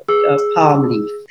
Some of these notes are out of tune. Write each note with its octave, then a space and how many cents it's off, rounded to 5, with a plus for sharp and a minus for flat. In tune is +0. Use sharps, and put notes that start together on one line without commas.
G#4 +0 E6 +0